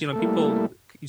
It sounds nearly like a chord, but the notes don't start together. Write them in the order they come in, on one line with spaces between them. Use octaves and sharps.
A4 A3 A#3 E4 G3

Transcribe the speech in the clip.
you know, people you